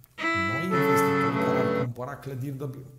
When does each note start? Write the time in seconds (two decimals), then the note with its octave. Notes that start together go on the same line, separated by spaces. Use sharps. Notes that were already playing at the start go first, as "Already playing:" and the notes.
0.19 E4
0.71 C#3 F#3 A4
1.32 G2 A3